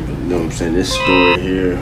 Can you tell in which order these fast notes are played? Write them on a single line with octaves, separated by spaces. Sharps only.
C5 D#6 B5 E6 A#5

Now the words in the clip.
Really, you know what I'm saying? This story here.